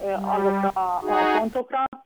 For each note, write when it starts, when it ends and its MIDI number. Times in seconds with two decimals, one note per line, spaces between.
0.14 0.67 55
1.02 1.38 63
1.02 1.38 66
1.02 1.38 68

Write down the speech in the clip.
azokra a pontokra,